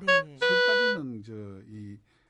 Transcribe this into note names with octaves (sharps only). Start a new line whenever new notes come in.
C#5
B4